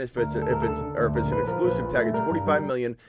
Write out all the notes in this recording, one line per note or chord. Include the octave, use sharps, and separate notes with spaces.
D2 A#4
G3
A4
D2 A#4
D3 A4
D3
D2
A#1 A#4
F3 B4
F3 A#4
A#1 B4
A#2
A3
G3 A#4
G2
G3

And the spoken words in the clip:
If it's a, if it's or if it's an exclusive tag, it's 45 million.